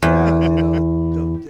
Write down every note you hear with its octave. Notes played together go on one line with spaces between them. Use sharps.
E2